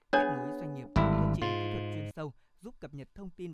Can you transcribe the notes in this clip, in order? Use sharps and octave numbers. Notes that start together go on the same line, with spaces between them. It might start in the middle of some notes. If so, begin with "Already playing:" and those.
B3 D4 G#4 C#5 G#5
G#1 G2 D3 E4
G#2 F4